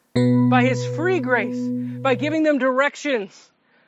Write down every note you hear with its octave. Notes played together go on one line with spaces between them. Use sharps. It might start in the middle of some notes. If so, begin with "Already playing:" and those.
B2 B3 B4